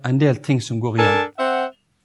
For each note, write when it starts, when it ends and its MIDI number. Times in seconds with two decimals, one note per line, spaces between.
0.98 1.22 62
0.98 1.22 69
0.98 1.22 70
0.98 1.22 80
0.98 1.22 81
1.38 1.65 60
1.38 1.65 76
1.38 1.65 78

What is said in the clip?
en del ting som går igjen.